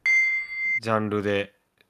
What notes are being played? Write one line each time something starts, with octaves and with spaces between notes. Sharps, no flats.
C7